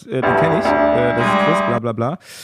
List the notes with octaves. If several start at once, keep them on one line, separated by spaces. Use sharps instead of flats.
A1 D2 G2
D2 D4
G3 G#3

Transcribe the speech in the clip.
äh, den kenne ich, äh, das ist Chris, bla bla bla.